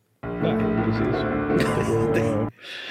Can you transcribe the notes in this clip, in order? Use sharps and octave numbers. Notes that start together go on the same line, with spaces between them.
A#1
A2 A3
A#1
A2 A3
D2
D3 A3 C4 F#4
D2
D3 A3 C4 F#4
A1
G2 D3
A1
G2 D3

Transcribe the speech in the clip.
Nej, precis. Det går,